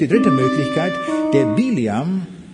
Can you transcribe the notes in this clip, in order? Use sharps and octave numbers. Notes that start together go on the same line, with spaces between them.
C4 C#4 D#4 D5
D#4 E4 C#6 F#6